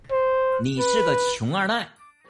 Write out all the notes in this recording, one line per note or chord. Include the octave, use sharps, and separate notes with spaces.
C5
B4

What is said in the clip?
：“你是个穷二代，